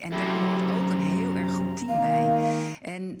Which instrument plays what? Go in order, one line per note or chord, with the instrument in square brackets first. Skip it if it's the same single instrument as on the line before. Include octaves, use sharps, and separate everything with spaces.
[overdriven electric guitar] F#2 C3 [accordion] E4 G4 A4
[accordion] A#5
[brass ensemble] D#3 G#3 A#3 [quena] F5